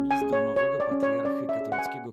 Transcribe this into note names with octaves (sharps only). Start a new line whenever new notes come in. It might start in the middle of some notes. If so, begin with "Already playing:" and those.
Already playing: C#4
G#5
G#4
C#5
C#5
D5
C#4
C#5
C#4 D5
E5
G#4
F#5
G#5
F#5